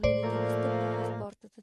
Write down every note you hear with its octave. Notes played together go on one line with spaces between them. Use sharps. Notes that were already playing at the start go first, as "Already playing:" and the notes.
A2 C5 D5
F3 A3 A#3